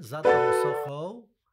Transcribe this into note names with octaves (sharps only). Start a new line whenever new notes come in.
F#4 A4 B4 D5 F#5 A6